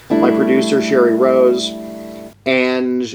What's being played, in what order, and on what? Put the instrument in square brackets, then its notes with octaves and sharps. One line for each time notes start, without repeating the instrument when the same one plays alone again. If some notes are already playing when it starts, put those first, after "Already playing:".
[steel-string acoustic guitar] G3 A3 D4 E4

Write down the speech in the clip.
my producer, Sherry Rose, and